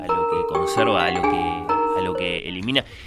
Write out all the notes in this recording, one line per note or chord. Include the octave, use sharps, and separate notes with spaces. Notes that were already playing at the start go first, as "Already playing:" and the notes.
Already playing: D4
A#4 A#5
A4
G4 G5
D4 G4 G5
F5
F#5
G5
D4 G#4 G#5
D#4 A#4 A#5
C5